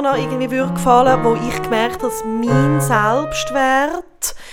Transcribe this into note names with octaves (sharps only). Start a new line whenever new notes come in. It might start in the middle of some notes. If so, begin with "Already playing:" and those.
D#3 C4
F3 C#4
D#3 F4
F#4
A4
C#3 C5
D#5